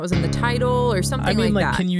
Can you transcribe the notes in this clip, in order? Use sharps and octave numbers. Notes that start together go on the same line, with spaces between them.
C#2 G#2 C#3